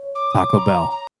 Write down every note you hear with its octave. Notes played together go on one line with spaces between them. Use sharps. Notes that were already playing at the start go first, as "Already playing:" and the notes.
Already playing: C#5
D6
D#6
D6
A#5
A#5